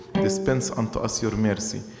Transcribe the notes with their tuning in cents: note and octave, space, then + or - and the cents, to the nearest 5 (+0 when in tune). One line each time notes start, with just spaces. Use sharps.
G3 -25